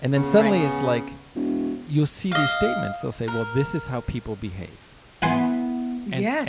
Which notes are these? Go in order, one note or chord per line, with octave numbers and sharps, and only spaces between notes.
C#3 B3
E1
D#5 F5
A#4
B3 E4 F#5 G#5 C6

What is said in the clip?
And then suddenly Right. it's like you'll see these statements. They'll say, "Well, this is how people behave." And, yes.